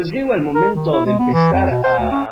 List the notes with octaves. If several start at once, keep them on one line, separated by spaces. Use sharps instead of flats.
A#4
D#3
E4
G#3
B3
E3
F2
B2
C5
D2
C#4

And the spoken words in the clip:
llego al momento de empezar a,